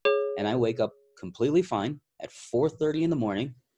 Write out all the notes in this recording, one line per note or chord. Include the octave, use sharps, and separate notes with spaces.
G#4 C#5